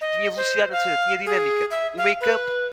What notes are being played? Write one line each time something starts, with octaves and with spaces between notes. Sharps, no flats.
D#5
C5
F5
G#4
E5
F5
B4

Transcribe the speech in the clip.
Tinha velocidade na defesa, tinha dinâmica. O meio campo